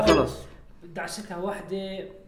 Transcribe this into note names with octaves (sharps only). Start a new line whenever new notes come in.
C#2 G3 E4 G4 G#4 G#6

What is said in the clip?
خلص دعستها واحدة